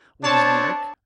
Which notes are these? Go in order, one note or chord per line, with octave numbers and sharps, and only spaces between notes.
C4 D4 C#5 A5